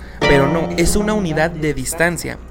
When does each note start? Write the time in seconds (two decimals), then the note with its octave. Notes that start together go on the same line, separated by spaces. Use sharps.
0.22 F2 A#4 D5 B5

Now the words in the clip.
Pero no, es una unidad de distancia.